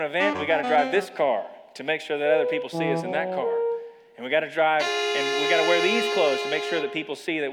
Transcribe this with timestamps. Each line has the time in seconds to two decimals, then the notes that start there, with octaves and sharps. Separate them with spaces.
0.20 D4
0.34 F#2
0.49 C#4
0.63 B3
0.77 C4
0.94 F#3
2.26 B4
2.73 E3
3.03 F#3
3.42 A#4
4.80 F4 G#4